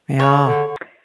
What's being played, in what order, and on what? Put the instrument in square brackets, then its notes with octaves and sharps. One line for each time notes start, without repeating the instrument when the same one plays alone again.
[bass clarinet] C#3 [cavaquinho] C#5
[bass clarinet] D3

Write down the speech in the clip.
Ja.